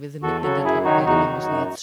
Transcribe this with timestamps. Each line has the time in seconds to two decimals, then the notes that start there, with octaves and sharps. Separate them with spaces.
0.22 E2 F#4 A4
0.43 C#3 F#3 F#4 A4
0.64 F#2 E4 G#4
0.84 D#3 F#3 D#4 F#4
1.05 E2 D#4 F#4
1.25 D#3 F#3
1.46 F#2